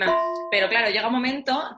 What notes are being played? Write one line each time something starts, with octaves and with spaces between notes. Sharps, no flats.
F4 E5 C6